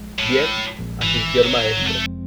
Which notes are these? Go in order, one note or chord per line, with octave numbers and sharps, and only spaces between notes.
A2
E3
F#3
A3